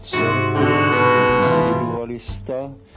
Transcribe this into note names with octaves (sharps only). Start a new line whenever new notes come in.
G#2 C3 F#4
D3 G#3 F#4
B2
E3 F4 C6